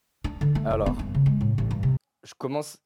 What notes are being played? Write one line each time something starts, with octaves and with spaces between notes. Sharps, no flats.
D4
D3
A3
F1
B3
G2
C#3
G#3
A2
A1
G2
C3